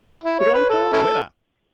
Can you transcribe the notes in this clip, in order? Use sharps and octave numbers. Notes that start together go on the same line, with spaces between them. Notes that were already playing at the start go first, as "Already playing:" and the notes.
E4
C#5
B4
A4
C#4 E4 A4